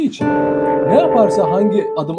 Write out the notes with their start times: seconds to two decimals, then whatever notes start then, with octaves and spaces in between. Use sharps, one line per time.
0.21 D#2 C#3 D4 A4 C5 A5